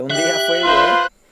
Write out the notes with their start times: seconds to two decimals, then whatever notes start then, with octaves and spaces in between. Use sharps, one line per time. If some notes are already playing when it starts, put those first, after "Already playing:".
0.10 G4 E5 F#6
0.64 F4 B4 C5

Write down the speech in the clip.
Un día fue, güey.